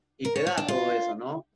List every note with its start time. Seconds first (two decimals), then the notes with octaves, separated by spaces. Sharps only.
0.25 A#4
0.36 C#5
0.47 C#5
0.57 D4
0.68 F4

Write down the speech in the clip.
y te da todo eso, ¿no?